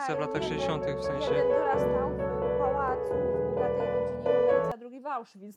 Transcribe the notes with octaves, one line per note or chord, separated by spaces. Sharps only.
A4 C#5
C#2 B2 F#3 F#4 A4
A4 C#5
A4 C#5
A4 C#5
G#4 B4
A4 C#5
C#2 B2 F#3 B4 D5
A4 C#5
B4 D5
A4 C#5
G#4 B4
E1 D2 D3 F#3 G#4 B4
G#4 B4
B4 D5
B4 D5
B4 D5
E3 A4 C#5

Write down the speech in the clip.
w słuchaj, latach jeden- 60. w sensie. Jeden dorastał w pałacu, w bogatej rodzinie w Ameryce, a drugi w Auschwitz.